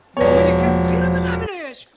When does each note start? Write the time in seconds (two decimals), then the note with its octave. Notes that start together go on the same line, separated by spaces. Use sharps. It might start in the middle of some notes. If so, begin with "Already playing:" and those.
0.17 E1 F3 B3 B4 C#5 D5
0.61 A#3